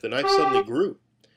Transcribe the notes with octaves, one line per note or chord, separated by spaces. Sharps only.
G4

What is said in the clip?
the knife suddenly grew.